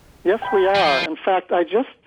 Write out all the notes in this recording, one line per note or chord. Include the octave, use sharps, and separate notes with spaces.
G5 B5
F3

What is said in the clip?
Yes, we are. In fact, I just